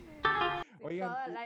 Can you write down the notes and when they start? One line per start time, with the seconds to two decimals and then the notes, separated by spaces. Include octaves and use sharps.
0.25 D3 G4 A4
0.35 G#4
0.41 F4 G4